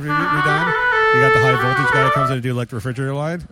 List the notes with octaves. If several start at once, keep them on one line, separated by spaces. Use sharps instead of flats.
D4
C#4
D4
F#4
G4
B4
A4
B4
A4
F#4
G4
F#4
B4
A4
D5
E5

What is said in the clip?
re- redone. You got the high voltage guy that comes in to do like the refrigerator line.